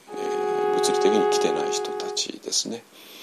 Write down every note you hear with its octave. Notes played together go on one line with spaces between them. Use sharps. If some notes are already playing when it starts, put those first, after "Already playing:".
F#4 G#4